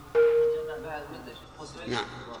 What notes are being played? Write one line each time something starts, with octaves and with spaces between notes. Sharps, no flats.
A#4